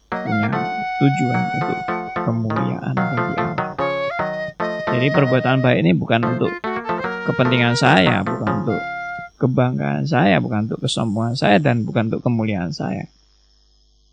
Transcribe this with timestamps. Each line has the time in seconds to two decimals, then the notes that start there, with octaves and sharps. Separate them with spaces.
0.12 F#3 A#3 D#5
0.26 F#5
0.32 F5
0.43 A#3
0.53 F3 A3 F#5
1.34 F#3 A#3
1.61 F3 A3
1.88 F3 A3
2.16 F3 A3
2.50 D#3
2.56 C#3 F3
2.97 D#3 F#3 F5
3.17 F3 A3
3.38 F3 A3
3.58 D#3 F#3
3.79 C#3 F3 C#5
4.10 F5
4.19 D#3 F#3 D#5
4.60 F3 A3 D#5
4.87 F3 A3
5.14 D#3 F#3
6.23 F3 A3 C5
6.43 F4
6.64 A3 F#4
6.76 A#3
6.83 A4
6.89 F3 A3
6.99 C5
7.04 F#3 A#3 A#4
7.45 F3 A3
7.86 F#3 A#3
8.06 D#3 F#3
8.27 F3 A3
8.47 C#3 F3
8.68 F5